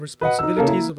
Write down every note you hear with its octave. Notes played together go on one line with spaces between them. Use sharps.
B4 D#5 F#5
D#4 E6
C#3 A#3 A4 A#4
A#3 E4